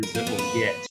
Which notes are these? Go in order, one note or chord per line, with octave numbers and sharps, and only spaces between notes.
A#4
A#3
B3
B4